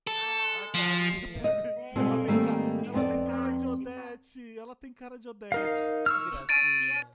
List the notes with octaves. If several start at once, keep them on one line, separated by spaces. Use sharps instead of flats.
A4
F3
D#5
B2 G3 G#3 C4 F4 A4
G#2 D#3 G3 A3 A#3 C4
F2 B3 C4 G4 D5
D#4 A#4 F5
C#6 E6 F6
A6 D7 D#7